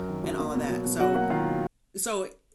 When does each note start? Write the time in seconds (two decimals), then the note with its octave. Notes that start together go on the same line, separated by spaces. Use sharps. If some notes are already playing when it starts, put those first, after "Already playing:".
Already playing: F#2 F#3 A#4
0.08 D#3
0.24 F#2
0.39 A#3
0.54 B2
0.70 F#3
0.85 B2
1.00 F#3 F#4 F#5
1.15 A#3 F#4 F#5
1.30 D#3 F4 F5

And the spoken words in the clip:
and all of that. So, so